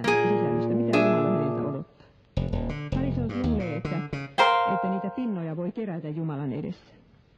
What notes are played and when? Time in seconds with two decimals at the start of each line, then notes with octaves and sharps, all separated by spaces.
0.04 A#2 A#3 G#4
0.93 D4 G#4 E5
2.37 F1
2.52 D#1
2.69 D3
2.92 F1
3.29 G2
3.44 D#2
3.59 A#2
3.85 D3
4.13 C#3
4.38 A#4 C5 F5 G5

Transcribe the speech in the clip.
sisällöstä, mitä Jumala häneltä odottaa. Fariseus luulee, että, että niitä pinnoja voi kerätä Jumalan edessä.